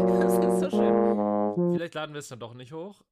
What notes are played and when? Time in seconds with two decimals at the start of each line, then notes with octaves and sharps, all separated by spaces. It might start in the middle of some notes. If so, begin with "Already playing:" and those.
Already playing: A#2 F#3
0.73 A#2 G#3
1.14 G#2
1.56 F3